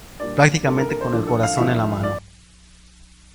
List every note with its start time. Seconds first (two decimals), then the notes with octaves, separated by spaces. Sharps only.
0.20 A#2 G3 A#3 D4 D5
0.66 A#2 G3 A#3 D4 A4
0.78 A#4
0.89 A#4
1.01 C5
1.12 A2 F3 A3 D4
1.27 A4
1.43 F5
1.57 A2 F3 A3 D4 E5
2.03 D5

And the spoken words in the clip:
prácticamente con el corazón en la mano.